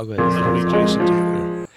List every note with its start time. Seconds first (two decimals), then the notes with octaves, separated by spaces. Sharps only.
0.18 F2 A#2
0.45 A#2
0.73 G#3
1.00 F3